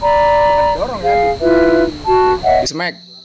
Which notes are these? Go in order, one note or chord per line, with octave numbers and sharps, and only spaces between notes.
D5 A#5 B5
G#4 F5
E4 F4 B4 E5
F#4 A5
C#5 D#5 E5 F#5